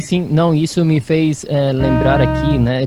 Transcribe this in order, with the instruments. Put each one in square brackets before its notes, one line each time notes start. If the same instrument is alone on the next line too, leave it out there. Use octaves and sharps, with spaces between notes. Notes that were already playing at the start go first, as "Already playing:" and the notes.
[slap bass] C2 F3 [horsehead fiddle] D#4